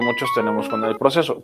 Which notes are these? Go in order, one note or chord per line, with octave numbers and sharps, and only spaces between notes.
B5
C#6
A#4
C#4
E6
G#4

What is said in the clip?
muchos tenemos con el proceso,